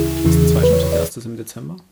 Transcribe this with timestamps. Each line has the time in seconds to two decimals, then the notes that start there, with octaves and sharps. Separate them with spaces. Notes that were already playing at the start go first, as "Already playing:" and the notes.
Already playing: D2 C#3 E3 E4 G#4
0.25 E2 C#3 E3
0.63 B4
0.73 C#5
0.83 C#5
0.92 D5